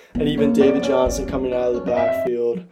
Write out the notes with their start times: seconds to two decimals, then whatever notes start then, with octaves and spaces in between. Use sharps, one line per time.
0.15 B3
0.37 A#3 C#5
0.60 B3 D5
0.83 C#4
1.06 C#4
1.29 C#4
1.52 D4
1.74 C#4
1.87 D#5
1.97 C4 E5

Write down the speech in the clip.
and even David Johnson coming out of the backfield.